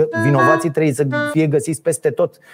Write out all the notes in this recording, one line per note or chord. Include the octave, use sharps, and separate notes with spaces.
E4
E4 F#4
D4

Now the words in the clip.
Vinovații trebuie să fie găsiți peste tot.